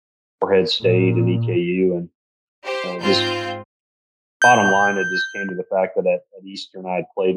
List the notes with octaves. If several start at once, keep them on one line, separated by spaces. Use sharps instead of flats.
A#2
G4 C5
G#2 C4 F4 G6
G6